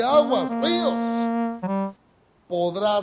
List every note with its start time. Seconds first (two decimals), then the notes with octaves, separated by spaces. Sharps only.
0.10 A#3
0.29 C4
0.49 A#3
1.63 F#3
1.68 G3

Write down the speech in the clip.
aguas, ríos. ¿Podrá